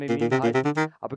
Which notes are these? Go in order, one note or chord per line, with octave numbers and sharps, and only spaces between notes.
A#2
A#2
C3
A#2
C3
D3
D#3